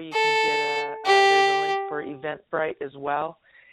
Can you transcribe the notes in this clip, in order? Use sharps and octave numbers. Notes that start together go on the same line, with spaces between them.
A4
G4